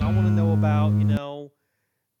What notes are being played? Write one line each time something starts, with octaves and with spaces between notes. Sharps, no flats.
G#2